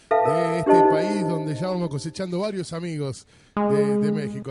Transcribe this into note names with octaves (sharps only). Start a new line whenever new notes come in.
A4 B4 E5 F5 A5
A#4
D4 G4 C5 D#5 A5
D#4
G#3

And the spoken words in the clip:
de este país donde ya vamos cosechando varios amigos de, México.